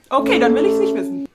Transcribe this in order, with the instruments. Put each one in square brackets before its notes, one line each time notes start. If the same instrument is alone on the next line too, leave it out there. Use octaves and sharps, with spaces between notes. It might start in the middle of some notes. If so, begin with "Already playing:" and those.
[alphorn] A3 [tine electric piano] C#4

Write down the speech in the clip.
Okay, dann will ich es nicht wissen.